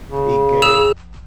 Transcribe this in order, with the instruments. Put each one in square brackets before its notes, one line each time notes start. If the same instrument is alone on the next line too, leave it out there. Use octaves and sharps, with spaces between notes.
[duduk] C#3
[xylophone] G#4 E6 E7